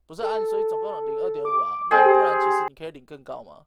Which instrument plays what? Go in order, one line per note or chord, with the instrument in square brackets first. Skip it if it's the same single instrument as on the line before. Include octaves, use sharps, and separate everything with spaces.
[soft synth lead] A4
D6
[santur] C4 G#4 [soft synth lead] A4
[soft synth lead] G4